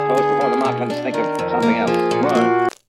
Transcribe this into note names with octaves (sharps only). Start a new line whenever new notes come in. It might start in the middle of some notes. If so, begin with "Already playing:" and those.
Already playing: D3 G#4
B3
A#3
B2
D4
D#3 A#4
F2
A#4
A#3
F3 G#4
A#2
F#4
A#3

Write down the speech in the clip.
post before the Mocklins think of something else. What?